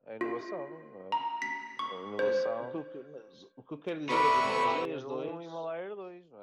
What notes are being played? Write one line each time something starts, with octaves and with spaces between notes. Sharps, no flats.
F4
A#5
B6
C#6
C5
B3 A4 B4 D5 E5 B5 C#6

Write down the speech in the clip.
A inovação, não é? A inovação. É, o, que eu, o, que eu, quero dizer é assim, as leis 2 e uma layer 2, não